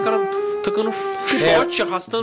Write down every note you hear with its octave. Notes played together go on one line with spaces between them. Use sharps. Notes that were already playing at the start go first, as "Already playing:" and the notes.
Already playing: G4
G#4
G4
F4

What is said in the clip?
caras tocando chicote, arrastando.